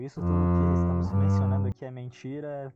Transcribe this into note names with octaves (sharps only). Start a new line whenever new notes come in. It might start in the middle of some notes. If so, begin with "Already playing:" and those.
F2
G2